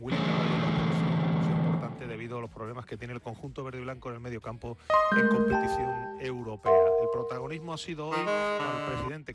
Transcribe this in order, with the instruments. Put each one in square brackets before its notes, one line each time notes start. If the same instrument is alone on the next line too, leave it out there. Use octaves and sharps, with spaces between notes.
[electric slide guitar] D3 E3 A3 C#4 G#4 A4
[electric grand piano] D#5 C6
[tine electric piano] G#3 A3 A#4 [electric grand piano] G6
[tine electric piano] G4 G5 A5
[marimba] A#4 E5 F#5 C6
[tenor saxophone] D#3
G#3
D3